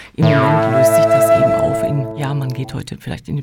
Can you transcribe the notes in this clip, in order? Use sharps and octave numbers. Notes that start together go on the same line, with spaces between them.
A2 E5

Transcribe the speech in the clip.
Im Moment löst sich das eben auf in, ja, man geht heute vielleicht in die